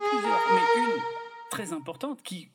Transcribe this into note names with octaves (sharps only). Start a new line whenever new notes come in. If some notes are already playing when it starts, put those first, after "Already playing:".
Already playing: G#4
A#4